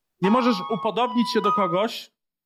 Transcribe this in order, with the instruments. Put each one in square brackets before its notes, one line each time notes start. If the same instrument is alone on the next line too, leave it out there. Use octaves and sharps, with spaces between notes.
[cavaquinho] G#5 A#5 D#6 [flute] C#6
[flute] B5
[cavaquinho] D#6